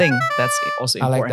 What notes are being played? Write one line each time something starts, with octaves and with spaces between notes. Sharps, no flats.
G#5
F#5
E5
D5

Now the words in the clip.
thing, that's also I like important.